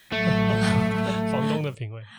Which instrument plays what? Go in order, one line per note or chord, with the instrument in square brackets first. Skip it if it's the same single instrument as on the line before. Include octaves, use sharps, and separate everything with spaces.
[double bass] A1 F#3 [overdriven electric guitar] A3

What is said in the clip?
然后房东的品味。